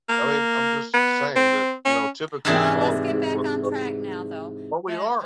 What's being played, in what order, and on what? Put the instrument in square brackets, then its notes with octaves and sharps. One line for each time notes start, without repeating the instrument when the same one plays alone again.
[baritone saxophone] A#3
B3
C4
C#4
[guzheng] G#2 C3 E3 D4 G#4 D5